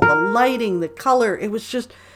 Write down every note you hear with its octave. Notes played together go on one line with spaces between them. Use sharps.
A#4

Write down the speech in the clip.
The lighting, the color, it was just,